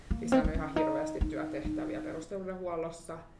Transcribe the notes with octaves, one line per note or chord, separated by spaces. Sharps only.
A#3
C4
C4
C#4
D#4
D#4
D#4